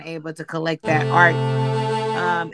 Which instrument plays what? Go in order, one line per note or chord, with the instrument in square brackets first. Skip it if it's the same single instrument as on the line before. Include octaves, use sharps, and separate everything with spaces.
[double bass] C3 [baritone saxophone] A3